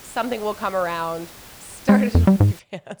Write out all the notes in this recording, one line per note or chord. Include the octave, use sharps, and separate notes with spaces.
G#3
F2
G3
G#2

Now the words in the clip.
Something will come around. Start at OnlyFans.